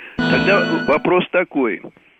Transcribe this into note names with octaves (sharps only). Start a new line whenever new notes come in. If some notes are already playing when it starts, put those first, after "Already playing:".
A#2 E3 A3 B3 F#6